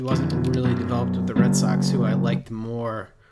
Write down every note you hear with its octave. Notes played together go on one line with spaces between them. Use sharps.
F2 D3 E3
F#2 B2 F#3
C#3 F#3 A#3 B3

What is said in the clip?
wasn't really developed with the Red Sox. Who I liked more